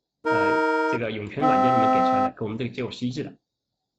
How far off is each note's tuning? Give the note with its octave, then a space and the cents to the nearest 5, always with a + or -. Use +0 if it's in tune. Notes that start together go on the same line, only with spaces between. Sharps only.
D#4 +30 A#4 +0
C4 -20 E5 +0